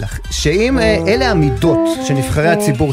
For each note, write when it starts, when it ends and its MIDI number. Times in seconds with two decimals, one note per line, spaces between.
0.72 1.11 52
1.12 1.53 67
1.63 1.95 64
1.95 2.29 60
2.43 2.71 56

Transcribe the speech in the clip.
לך, שאם אלה המידות של נבחרי הציבור